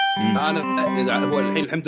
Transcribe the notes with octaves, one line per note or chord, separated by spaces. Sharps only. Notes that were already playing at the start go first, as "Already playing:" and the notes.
Already playing: G5
G3
G3
C4
G3
D4
G3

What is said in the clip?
أنا هو الحين الحمد